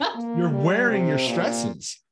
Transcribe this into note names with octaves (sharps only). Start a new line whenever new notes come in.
A#3
G3
C3
A#2